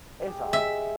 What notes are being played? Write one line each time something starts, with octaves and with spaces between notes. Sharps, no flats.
G4 G#4
G#3
E5